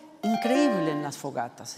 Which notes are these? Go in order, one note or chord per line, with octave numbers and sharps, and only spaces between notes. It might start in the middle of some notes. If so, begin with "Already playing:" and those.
F5
G5
D5
F4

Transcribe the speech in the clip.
increíble en las fogatas.